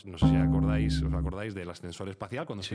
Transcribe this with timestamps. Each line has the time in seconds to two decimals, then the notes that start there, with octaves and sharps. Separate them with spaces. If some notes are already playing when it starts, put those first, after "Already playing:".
0.22 C#2 D#3 C4